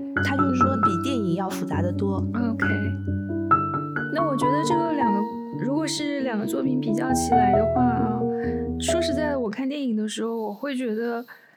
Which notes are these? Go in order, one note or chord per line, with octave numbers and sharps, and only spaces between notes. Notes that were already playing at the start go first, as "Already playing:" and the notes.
Already playing: C#4
G2 F#6
F#3 E6
G2 E6
E4 E6
E4
F#3
C#4
G2
C#4
G2
C#4
G2 F#6
G2
G2
E4
D3 E6
D3 E6
A#3 F#6
D3 C#6
D3 B5
A#3
A#5
E4
A#5
A#3
A#3
D3
E4
E4
A#3
E4
D3
E4
E2 G5
B2 F#5
E2 E5
B2 F#5
A#3
A#3
E2
E2
E2 E5
E2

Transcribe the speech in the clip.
他就是说比电影要复杂的多。OK，那我觉得这个两个。如果是两个作品比较起来的话啊，说实在的，我看电影的时候，我会觉得